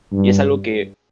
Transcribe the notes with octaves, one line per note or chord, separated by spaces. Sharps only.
G2